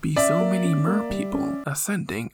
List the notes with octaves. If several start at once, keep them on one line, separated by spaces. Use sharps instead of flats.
C#4 D5 E5
A#3
C#4
A#3
G3
C#4